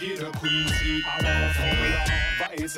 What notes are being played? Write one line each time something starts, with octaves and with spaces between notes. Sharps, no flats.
F6 F#6 A6 C7 F7 F#7
F#6 A6 A#6 C#7
F#6 G6 A#6 D#7 E7 G7
C7 C#7 F#7
F#6 A#6 C7 D7 D#7
G#6 A#6 B6 G7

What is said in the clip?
jede Queen Seed, aber Formula weiß